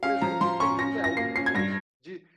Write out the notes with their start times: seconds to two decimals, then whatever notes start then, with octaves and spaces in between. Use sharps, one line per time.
0.03 C#4 F5
0.22 F3 A#5
0.41 F3 C6
0.60 C#4 C#6
0.79 C#4 A#6
0.98 C#4
1.04 A#6
1.17 A#3 C7
1.36 C#4 C7
1.46 G#6
1.55 G2 A#6